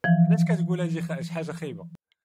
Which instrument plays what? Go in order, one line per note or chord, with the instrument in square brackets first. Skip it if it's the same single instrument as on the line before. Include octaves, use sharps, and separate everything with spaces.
[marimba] E3 F3